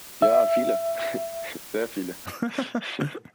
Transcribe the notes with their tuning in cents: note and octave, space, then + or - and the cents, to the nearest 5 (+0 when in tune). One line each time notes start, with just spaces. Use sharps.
E5 +20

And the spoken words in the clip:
Ja, viele. Sehr viele.